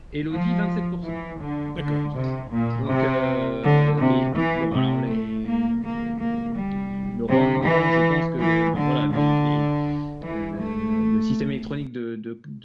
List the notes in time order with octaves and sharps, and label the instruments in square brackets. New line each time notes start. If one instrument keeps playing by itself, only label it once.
[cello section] F3
E3
D3
D3
C3
A#2
C3
D3
C3
E3
C3
A3
A#3
A#3
A#3
G3
C3
E3
E3
D3
D3
E3
A3